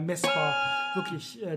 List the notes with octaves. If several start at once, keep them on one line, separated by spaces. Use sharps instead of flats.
C#5 G#5 F6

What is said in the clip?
messbar wirklich äh,